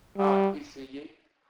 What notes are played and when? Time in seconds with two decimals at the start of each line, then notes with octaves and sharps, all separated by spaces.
0.17 G3